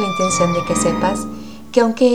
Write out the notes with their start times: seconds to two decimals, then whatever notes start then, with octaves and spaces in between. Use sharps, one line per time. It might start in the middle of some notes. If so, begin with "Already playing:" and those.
Already playing: D6
0.25 F2 C3 D#3
0.65 D2 C3 G3 A#3 D#4 D#6